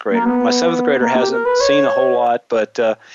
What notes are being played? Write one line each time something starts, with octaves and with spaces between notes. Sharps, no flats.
A#3
B3
A#3
G4
A#4
B4
C#5